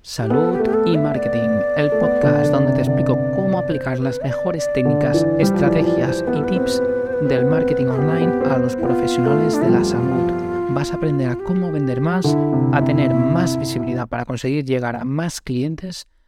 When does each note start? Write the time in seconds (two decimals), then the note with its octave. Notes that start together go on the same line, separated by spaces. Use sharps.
0.21 G4
0.30 B3 A4
0.52 G4
0.59 A3
0.66 G4
0.73 A4
0.94 E5
1.16 D5
1.92 A3
2.01 B3
2.23 D3
2.44 D3
2.65 C3
2.87 D3 D5
3.71 C5
3.92 C5
4.00 B4
4.21 E5
4.28 D5
4.57 D5
4.85 D3
5.14 E3
5.42 G3 C5
5.54 F3
5.64 E3 D5
5.79 F3
5.85 D5
6.06 C5
6.27 B3 B4
6.36 A4
6.44 B4
6.56 C4
7.06 C5
7.13 B4
7.25 C4
7.38 B3
7.50 C4
7.98 B3 G4
8.10 C4
8.21 B3
8.41 C4
8.78 E4
8.83 B3 F4
9.26 A3
9.54 D4
9.61 F3 E4
9.68 G3 F4
10.11 F3
11.39 G4
12.24 D3 E4
12.52 C3
12.81 C3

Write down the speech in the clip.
Salud y Marketing, el podcast donde te explico cómo aplicar las mejores técnicas, estrategias y tips del marketing online a los profesionales de la salud. Vas a aprender a cómo vender más, a tener más visibilidad para conseguir llegar a más clientes